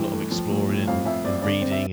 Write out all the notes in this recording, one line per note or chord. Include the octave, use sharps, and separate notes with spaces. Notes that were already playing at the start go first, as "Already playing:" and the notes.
Already playing: G2 E3 G5
A3
F3
A2
A2
F2 F5
F2 E5
C4 D5
D3 D5
C4
E5